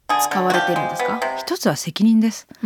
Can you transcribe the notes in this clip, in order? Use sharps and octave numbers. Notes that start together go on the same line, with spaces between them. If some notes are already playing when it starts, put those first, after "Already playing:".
D3 G#4
D3
F#4
F3 G4
G#3
B3
C3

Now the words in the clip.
使われてるんですか、一つは責任です。